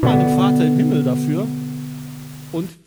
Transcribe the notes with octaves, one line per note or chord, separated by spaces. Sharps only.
B2 D3 B3